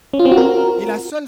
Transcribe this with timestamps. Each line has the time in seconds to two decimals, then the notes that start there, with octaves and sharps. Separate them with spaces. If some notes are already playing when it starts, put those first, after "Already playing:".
0.13 C#4
0.19 F4
0.25 C4
0.31 F#4
0.37 A#4